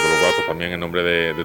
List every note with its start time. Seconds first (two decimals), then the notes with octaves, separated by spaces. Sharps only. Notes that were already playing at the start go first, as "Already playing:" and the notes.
Already playing: G#4 A#4
0.55 B2 G#3
1.11 A4 B4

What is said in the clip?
Con lo cual, pues también en nombre de,